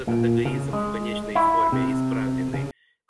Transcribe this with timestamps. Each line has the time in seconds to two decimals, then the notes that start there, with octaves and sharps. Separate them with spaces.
0.08 A#2
0.45 C#3
0.73 G#3
1.35 E4
1.72 C3
2.54 C#3